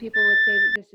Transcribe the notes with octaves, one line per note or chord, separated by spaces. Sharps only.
A6